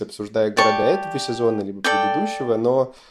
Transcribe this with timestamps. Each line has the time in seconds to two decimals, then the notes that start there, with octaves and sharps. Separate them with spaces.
0.57 G4 D5 A5 C#6
1.84 A4 D5 G5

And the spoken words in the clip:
обсуждая города этого сезона, либо предыдущего, но